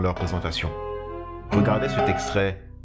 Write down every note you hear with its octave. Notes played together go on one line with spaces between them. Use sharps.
B3 C4 E4
G#4 C5
F4
C3 E3 G3 G#3 C#4 E5 F#5
G#4 F5 G5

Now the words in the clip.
leur présentation. Regardez cet extrait